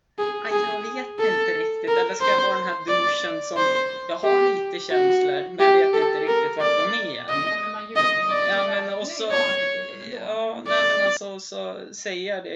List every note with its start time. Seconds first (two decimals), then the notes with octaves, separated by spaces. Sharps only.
0.18 G#4
0.52 G#4
1.19 A4
1.88 A#4
2.21 C5
2.88 D5
3.57 C5
4.24 G4
4.91 F#4
5.60 G4
5.93 A4
6.28 A#4
6.61 D5
7.29 D#5
7.96 D#5
8.30 D5
9.31 C#5
10.67 D5